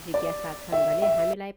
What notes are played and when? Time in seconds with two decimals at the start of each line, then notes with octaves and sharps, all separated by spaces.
0.14 D5
0.72 E5
1.02 E5